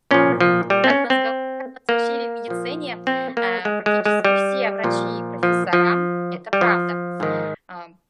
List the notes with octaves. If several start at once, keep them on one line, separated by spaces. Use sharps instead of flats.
A#2 F3 C#4
F3
G3
C4
C#4
C4
A#3
A#2 F3
C4
A#3
G#3
G#3
G#3
G3
A#2 F3
F3
F3
G3
F3
G#2 D#3